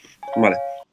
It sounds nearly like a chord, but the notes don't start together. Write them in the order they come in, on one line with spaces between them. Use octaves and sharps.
G#5 C#5 F5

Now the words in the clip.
Vale.